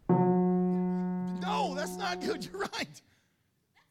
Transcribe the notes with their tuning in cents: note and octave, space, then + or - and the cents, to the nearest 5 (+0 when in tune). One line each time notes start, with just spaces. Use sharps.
F#3 -35